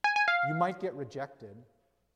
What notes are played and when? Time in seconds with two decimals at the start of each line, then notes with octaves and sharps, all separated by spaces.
0.04 G#5
0.16 G#5
0.28 F5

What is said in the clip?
You might get rejected,